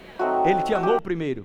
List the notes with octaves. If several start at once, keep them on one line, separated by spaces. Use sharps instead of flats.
F#3 A3 C4 D#4 F#4
F#4
G4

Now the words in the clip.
Ele te amou primeiro.